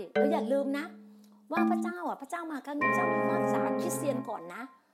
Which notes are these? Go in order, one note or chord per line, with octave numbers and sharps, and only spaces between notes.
G#3 A4 D5
A3 E4
C3 G#3 A3 C4 C#4 C6 A#6 D7